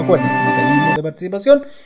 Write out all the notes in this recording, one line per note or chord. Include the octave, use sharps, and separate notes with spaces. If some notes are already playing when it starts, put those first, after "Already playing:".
Already playing: C3 G3 D4
A5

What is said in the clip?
acuérdense, mecanismos de participación